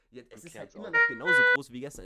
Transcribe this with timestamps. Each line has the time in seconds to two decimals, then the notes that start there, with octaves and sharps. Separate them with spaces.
0.94 A#4
1.27 B4